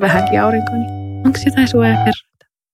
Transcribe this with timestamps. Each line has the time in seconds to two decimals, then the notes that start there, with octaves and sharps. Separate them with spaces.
0.01 D5
0.08 E5
0.16 G2 F#5
1.42 G2
1.62 G2
1.74 A2
1.84 G5
1.94 F#5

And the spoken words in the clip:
vähänkin aurinkoa, niin onko jotain suojakerrointa?